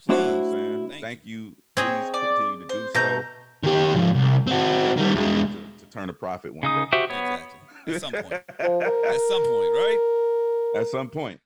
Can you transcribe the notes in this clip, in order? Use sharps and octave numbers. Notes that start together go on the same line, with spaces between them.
A3 D4 E4 F#4 C5 C#5
C4 G#4 C#5 D#5
D5
C5
B2 A3 A#5 G6
D#3 G4
G#2 F3
C2
C4 F#4
D#3 G3
E2 G#3
C#3 D#4 D#6
F#4 G4 C5 E5
B3 C#5
F3
A#4